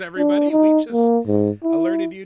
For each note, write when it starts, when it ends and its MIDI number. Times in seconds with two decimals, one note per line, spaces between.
0.18 0.46 62
0.51 0.79 63
0.93 1.19 58
1.27 1.50 44
1.63 2.08 64